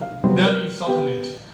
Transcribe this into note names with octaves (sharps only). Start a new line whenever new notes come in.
F5
C3 F#3 G3 B3 C4
A#4
B3 G4 G5